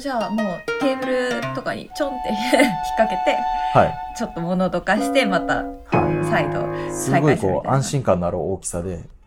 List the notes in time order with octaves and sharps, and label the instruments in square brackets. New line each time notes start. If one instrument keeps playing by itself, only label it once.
[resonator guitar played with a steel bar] A#5
D#5
A#4
C4
C4
A#3
C3
[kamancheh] F#5 A5
[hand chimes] C#4 B4 F5
[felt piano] G#1 G#5 D#7 [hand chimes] F4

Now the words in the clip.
じゃあもうテーブルとかにちょんって 引っ掛けて、はい、ちょっと物どかしてまたはい、再度すごいこう安心感のある大きさで。